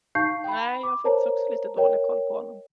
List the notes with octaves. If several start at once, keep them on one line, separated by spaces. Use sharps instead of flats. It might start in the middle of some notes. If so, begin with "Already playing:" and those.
D#4 F5 A5 C#6 G6 C7
G5 B5
D6
A#4 C5 C#5 A5 A#5
A#4 C#5 D#5 G5